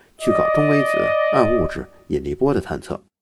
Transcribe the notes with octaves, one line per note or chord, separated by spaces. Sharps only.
D5 D#5